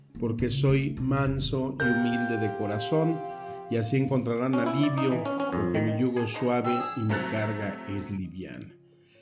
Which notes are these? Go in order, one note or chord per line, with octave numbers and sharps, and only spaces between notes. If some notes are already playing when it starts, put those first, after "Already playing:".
A#3
C#3
A3
B1
F1
A1
C3 F4 G4 A#4 F5 G6
C#4
E4
D5
D#4
E3
C#4
C#4
F2
D#3
G#4
D#4 C5 A#5
G3 C4 E6
G#4
C3 F#3 A3 A#5 F#6 A6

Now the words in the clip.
porque soy manso y humilde de corazón, y así encontrarán alivio, porque mi yugo es suave y mi carga es liviana.